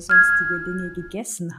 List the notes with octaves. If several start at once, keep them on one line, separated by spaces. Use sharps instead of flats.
F6 G#6